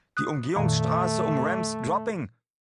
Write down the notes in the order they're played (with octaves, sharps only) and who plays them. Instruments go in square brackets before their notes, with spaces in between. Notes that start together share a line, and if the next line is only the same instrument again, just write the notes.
[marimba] D#6 F#6
[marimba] F2 A#2 D#3 [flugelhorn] A3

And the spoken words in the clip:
die Umgehungsstraße um Rams Dropping.